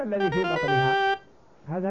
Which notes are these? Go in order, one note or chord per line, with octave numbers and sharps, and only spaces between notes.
G4
A#4
F4
B4
G4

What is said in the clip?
الذي في بطنها. هذا